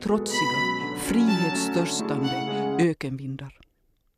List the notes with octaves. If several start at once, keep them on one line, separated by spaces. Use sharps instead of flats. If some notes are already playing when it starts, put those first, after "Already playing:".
Already playing: B2
G#3 B3 F#4 A4
B2 B5
F#3 C#4 F#4
D3
F#3 C#4
F#3 A5
A3 C#4
D3
A3 E4 G#4
C#3 F#5
G#3 C#4 G#4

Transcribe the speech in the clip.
trotsiga, frihetstörstande ökenvindar.